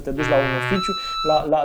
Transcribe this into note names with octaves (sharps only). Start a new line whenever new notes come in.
B2
E6